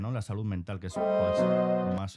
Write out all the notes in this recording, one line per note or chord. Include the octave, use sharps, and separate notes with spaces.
G3 A3 C5 D#5
B2 F#3 F#4